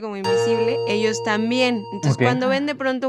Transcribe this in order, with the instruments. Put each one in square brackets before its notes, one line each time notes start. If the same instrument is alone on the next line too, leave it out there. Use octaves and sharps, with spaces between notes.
[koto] A#2 [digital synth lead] A#5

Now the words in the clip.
como invisible. Ellos también. Entonces cuando ven de pronto